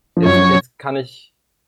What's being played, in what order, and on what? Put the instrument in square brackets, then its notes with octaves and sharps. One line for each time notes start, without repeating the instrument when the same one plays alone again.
[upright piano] F3
[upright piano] F#2 F#3 [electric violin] C#5